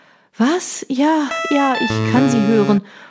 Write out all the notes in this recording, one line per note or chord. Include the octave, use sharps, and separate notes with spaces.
E5
A5
A2
C#3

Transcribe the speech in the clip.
Was? Ja, ja, ich kann Sie hören.